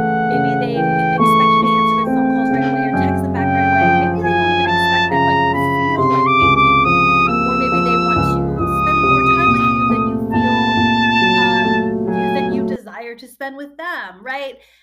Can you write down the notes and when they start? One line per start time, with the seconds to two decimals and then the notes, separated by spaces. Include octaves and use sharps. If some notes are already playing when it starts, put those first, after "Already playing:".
Already playing: C#3 E3 A3 F#5
0.32 C#3
0.76 E3 G5
1.19 A3 C#6
1.62 A3 C#6
2.06 C4 G5
2.50 C#3
2.93 F#2
3.37 C#3 G5
3.81 F3
4.24 F3 G#5
4.67 F3 A5
5.11 C#3 A#5
5.54 C#3 B5
5.98 C3 C6
6.27 D6
6.41 C#2
6.56 D6
6.85 F3 D#6
7.28 A#3 E6
7.72 F3
8.16 C#2
8.59 C#2 D#6
9.03 C3
9.47 A#2
9.90 A3
10.33 A#2 A5
10.77 A#2
11.21 F#3
11.64 A3
12.07 F#3 G#5
12.52 A3